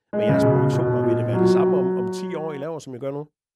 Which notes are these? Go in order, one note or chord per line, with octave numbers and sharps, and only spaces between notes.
G#3
C#3
B2
B2
A#2
F#3